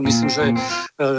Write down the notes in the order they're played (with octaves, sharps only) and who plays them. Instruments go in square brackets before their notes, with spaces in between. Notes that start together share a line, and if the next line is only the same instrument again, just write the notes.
[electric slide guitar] A#2
C4
A#2
C4
F4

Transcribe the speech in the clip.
Myslím, že